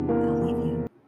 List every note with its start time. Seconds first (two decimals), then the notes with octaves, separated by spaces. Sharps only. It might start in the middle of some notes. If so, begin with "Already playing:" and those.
Already playing: E2 C3 D4
0.08 E3 A#3 A#4
0.42 E2